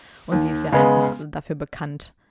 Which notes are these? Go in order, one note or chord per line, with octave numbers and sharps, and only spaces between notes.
D#2
C#3 G#3 B3